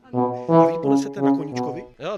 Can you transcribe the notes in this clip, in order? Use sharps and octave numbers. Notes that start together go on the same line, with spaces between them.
B2
E3
C#3
C#3
B2